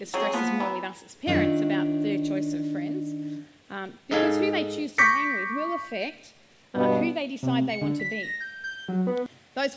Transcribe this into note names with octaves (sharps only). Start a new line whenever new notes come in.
F#3 C4 G#4
F3 A#3 B3
E3 A#5
D#3 D4 F4 C#5 E5
G#2 D#4 A4 F5 G#5
C#6 D6 G6 A#6 B6 C#7
G2 B2 B3
C3
C#7
D3
B6
A#6
G6
G6
F#3
B3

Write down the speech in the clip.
the stress is more with us as parents about their choice of friends, um, because who they choose to hang with will affect uh, who they decide they want to be. Those